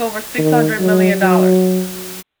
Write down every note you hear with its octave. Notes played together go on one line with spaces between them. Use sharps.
D#3
F#3
F#3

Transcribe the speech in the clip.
over $600 million.